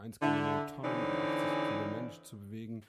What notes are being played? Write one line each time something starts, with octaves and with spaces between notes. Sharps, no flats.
D3 E4
D3 E3 C4 C#4 D#4 D5